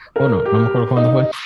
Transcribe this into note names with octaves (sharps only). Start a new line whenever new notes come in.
A#4
G4
D#4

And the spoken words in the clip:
bueno, no me acuerdo cuándo fue,